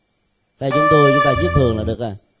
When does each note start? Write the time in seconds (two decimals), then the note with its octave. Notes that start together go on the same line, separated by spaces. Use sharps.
0.71 D5
1.35 F2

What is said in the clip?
Tại chúng tôi chúng ta viết thường là được rồi.